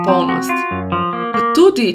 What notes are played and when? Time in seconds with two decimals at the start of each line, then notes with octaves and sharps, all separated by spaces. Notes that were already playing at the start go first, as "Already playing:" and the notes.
Already playing: F3
0.08 C4
0.29 F#4
0.49 F4
0.71 F#2
0.92 F3
1.13 A#3
1.34 A#3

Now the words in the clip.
polnost. Pa tudi,